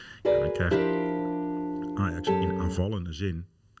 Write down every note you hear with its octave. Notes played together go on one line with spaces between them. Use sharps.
F#4 G#4 A#4 B4 D5
F3 D4 E4 G4 A#4 C5
F#2 G4 A4